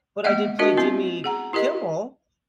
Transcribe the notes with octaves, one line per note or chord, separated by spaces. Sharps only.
G#3 A#3 B3 D#5 E5 F#5
D4 F4 F#4 A#4 D#5 E5
B3 C4 E4 E5
G#4 F#5 A#5
E4 G4 A#4 D#5